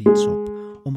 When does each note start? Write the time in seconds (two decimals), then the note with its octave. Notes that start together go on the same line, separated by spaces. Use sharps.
0.06 G#3